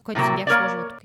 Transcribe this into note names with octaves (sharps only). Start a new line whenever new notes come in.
A2 C3 F#3 A#3
A#3 A#4 C#5 D5